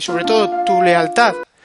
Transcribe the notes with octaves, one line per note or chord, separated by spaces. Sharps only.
F4
D4
F5
B4